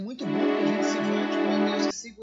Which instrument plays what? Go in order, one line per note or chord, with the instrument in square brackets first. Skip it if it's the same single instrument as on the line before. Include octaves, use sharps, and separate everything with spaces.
[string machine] G#3 D4 E4 F#4